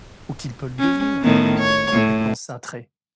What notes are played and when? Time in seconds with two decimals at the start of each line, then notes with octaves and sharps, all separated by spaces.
0.79 C#4
1.22 A2 D#3 B3
1.59 C#5
1.92 A2